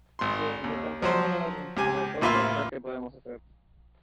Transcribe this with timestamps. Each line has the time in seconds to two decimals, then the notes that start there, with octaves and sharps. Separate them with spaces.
0.19 G#1 C6
0.64 D#2
1.02 F3 F#3 C5
1.77 C#2 G4 G#5
2.21 A1 A#3 F4 B4 E5 C6